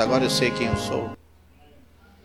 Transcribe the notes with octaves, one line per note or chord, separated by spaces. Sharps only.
D#2 G#2 C#3 G#3 C4
G2 A#2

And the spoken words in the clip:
agora eu sei quem eu sou.